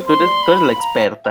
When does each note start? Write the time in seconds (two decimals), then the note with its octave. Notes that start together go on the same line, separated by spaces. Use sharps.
0.07 C6
0.43 B5
0.80 A#5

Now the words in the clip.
tú eres, tú eres la experta